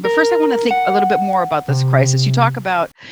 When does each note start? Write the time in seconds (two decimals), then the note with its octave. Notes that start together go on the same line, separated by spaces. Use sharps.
0.05 A#4
0.71 F#5
1.68 C3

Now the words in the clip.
But first, I want to think a little bit more about this crisis. You talk about,